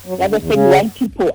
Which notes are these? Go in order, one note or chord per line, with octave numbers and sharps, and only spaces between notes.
F#3
F#2
D3
E2
C#3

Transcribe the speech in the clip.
there were 31 people.